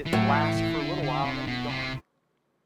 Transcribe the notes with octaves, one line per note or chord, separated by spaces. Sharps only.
E3
A2 F#3
E3
E3
D3
D3
C3
B2
C3